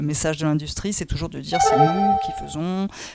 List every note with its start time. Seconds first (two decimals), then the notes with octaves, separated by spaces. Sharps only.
1.53 F#5
1.59 G5
1.65 A4
1.71 E5
1.77 G5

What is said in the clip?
message de l'industrie, c'est toujours de dire c'est nous qui faisons,